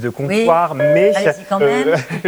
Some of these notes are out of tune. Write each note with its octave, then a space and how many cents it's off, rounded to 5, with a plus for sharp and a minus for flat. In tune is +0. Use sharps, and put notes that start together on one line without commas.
D5 +20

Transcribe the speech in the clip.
de comptoir, mais quand même.